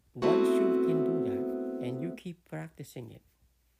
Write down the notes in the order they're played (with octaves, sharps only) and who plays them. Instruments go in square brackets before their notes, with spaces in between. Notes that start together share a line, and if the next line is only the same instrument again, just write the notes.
[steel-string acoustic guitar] A3 B3 C4 E4 F#4